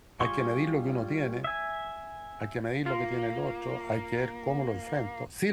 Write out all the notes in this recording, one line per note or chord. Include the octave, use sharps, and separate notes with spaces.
G3 F4 G#4 C6 C#6
E5 G#5
A#3 F4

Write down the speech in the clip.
hay que medir lo que uno tiene, hay que medir lo que tiene el otro, hay que ver cómo lo enfrento, si